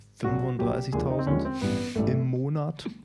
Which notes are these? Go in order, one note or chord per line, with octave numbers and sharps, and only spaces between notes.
A#1 A#2 F#3 F#4
A#1 A#2 F#3 G4
D#2 D3 F3 G#3 G#4
D#4
C4
D#2 D3 F3 G#3 C#4
C4
A1 G2 E3 G3 B3
A1 G2 E3 G3 A3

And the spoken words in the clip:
35.000 im Monat.